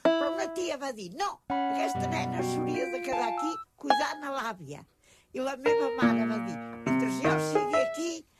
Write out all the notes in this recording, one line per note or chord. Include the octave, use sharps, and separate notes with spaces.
E4
C#4 F#5 B5
F#2 B2 G3
F#4 G5
F4 D7
F5 G#5 A5
E6
G#5
A#4
A#2
C3
D#3
G#4
E5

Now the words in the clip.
Però una tia va dir, no, aquesta nena s'hauria de quedar aquí cuidant a l'àvia. I la meva mare va dir, mentre jo sigui aquí,